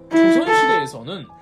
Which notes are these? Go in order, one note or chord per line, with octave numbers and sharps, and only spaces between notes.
E4
A4